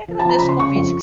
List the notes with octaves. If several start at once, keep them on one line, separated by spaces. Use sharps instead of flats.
F3
A5
F3 A#5
C#3 B5
C6
C#3 C#6
F2